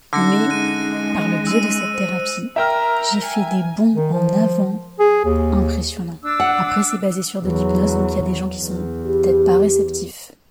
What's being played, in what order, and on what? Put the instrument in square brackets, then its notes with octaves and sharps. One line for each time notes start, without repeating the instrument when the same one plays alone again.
[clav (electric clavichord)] D3 [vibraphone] C#4 D#4 E5 [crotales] F#6 A#6 C#7
[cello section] G#3 [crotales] F#6 D#7
[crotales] E6 D#7
[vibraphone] C5
[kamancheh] A#4 A#5 [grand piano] E5 G5 F6
[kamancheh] G#5
[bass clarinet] D#3
F3
G#4
D#2
[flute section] D4 D6 E6
[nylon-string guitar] F#5
[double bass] E2 F#3
E2
[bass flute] G4